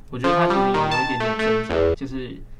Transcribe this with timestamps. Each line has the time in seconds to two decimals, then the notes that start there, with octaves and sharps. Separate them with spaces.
0.24 F3
0.50 G3
0.74 D#3
0.91 A5
1.20 A3
1.39 A3
1.70 E2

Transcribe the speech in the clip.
我觉得他其实也有一点点挣扎，就是